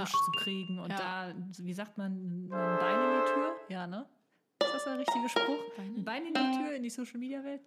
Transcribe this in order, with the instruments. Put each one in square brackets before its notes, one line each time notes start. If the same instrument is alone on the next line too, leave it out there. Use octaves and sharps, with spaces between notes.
[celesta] C#6
F7
[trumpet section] D4 G#4 A4 C5 E5
[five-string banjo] D5
A#5
A#4
C4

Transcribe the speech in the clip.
Push zu kriegen und Ja. da, wie sagt man, ein Bein in die Tür? Ja, ne? Ist das der richtige Spruch? Bein in ein Bein in die Tür in die Social Media Welt?